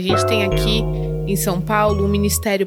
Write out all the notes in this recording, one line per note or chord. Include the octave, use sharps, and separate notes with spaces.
G2 F#4 C5 E5
G1 D#3 A#4
E2 C#6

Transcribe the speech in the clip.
gente tem aqui em São Paulo um ministério